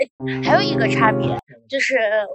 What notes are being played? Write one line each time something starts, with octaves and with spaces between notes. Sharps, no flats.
C3
D#3 G#3 C#4 F4
C3
D#3 G#3 C#4 F4
A#2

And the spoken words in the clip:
还有一个差别嗯就是，